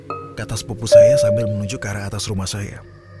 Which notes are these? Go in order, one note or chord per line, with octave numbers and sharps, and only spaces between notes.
A#4
D5